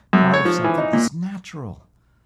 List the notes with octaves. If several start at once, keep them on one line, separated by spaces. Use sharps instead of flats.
F#2
C#5
F3
E3
D#4
A#2